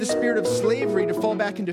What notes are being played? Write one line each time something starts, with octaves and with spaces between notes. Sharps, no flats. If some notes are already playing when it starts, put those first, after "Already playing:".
Already playing: B3
D#4 F#4 A#4 D#5
A#2 B4
A#4
A#3 E4 G#4
G#4
F#3 E4